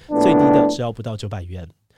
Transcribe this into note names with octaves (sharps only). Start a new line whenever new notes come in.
A#1 A2 B3 D4